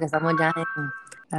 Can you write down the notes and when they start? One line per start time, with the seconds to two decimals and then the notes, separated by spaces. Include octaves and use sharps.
0.14 F6
0.26 C#6
0.38 G6
0.49 E6
0.61 G6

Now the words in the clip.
que estamos ya en la